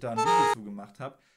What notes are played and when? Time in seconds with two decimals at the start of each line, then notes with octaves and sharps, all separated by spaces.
0.18 A4
0.25 G#4 A#4